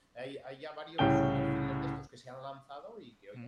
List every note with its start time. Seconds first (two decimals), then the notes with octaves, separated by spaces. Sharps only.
0.98 C2 A2 C#3 C#4 G5 G7